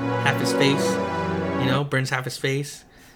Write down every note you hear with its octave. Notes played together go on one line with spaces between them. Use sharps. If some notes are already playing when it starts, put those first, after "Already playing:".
Already playing: A#2 F#3 C#4 B4
F#2 E3 G3
B2 G3 C#4 C#5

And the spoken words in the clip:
half his face, you know, burns half his face.